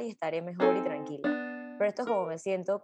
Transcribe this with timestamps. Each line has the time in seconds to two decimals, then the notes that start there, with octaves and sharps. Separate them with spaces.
0.60 C4 D4 D#4 A4 G#5
1.24 B3 D4
2.07 A#4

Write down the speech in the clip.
y estaré mejor y tranquila. Pero esto es como me siento